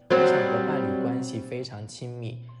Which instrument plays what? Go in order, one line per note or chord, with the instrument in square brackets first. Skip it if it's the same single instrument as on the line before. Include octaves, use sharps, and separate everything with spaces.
[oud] F#3 G3 C4